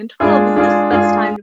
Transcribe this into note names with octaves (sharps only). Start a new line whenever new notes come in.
G#3 D4 F4 G#4
G#3 D4 F4 G#4
G#3 D4 F4 G#4